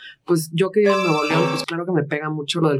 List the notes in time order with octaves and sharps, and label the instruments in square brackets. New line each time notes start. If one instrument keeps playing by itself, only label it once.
[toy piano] D5 C6 [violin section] D6 E6
[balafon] D3 B4 [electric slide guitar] C4 C#5 [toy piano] G#4 G#5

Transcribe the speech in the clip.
Pues yo que vivo en Nuevo León, pues claro que me pega mucho lo del